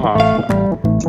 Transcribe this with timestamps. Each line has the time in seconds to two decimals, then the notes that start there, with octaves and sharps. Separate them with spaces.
0.20 F5